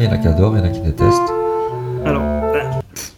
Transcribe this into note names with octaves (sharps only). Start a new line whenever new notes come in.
A3
A2
F4
A4
B2
D2
A4
C3